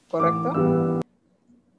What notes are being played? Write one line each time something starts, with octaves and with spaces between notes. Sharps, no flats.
A1 D6
G2 E3 G3 B3 E6